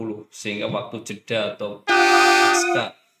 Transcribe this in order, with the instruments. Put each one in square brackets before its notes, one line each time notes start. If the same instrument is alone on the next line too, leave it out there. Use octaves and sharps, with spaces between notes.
[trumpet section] D4 G4 [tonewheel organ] F4 F#5 D#6